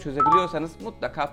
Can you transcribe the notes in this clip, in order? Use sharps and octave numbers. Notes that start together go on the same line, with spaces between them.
E6
A5
D6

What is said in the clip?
çözebiliyorsanız mutlaka